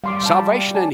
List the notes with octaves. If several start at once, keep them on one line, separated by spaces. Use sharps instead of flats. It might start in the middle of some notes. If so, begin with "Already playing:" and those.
G3 F5 C6 D6
F5 A5
D5 G#5 A5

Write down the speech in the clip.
Salvation and